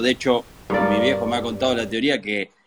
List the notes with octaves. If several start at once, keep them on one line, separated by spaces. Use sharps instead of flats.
G2 A#3 D5